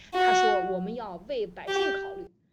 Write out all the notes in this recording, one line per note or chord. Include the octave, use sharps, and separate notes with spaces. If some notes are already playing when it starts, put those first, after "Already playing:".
F#4
G4